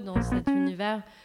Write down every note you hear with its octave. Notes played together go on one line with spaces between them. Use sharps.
A#1 A#2 A#3
B3
C#4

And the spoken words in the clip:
dans cet univers